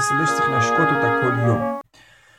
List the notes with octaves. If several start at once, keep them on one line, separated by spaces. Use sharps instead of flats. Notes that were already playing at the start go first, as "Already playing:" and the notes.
Already playing: G#4
C#4
A#2
A#3
A#2
C#4
A#3
C#4
G3
A#3
C#4